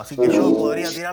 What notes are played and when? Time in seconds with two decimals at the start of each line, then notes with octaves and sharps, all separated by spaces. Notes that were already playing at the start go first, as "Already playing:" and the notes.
0.18 B2
0.25 E2
0.32 G#2
0.39 C#3
0.46 A2